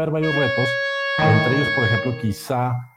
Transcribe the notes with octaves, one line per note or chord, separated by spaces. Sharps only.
C#5
A2 D#3